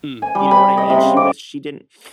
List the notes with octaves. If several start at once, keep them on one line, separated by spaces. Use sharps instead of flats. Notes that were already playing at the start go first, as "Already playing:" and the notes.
G#5
G3
B5
D#5
C3
C#3
D6